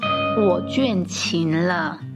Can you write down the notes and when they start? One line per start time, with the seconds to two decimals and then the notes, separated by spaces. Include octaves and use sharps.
0.03 C#2 D#5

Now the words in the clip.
我倦勤了。